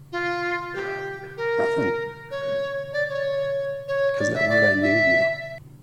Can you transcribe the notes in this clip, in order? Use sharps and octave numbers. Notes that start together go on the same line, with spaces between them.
F4
G4
A#4
C#5
D5
C#5
C#5
D5
E5
D5
E5